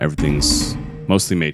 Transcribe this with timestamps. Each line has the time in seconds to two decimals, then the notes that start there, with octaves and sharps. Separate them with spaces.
0.18 C#4
0.29 D#4
0.39 D4
0.50 B3
0.61 D#3